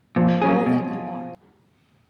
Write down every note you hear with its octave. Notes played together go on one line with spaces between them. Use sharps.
A#2 F3
F#3 C#4 G#4
B2